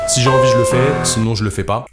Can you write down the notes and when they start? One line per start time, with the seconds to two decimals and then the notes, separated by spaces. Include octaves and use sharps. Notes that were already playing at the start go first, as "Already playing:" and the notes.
Already playing: E5
0.26 C5
0.71 E2 B2 B3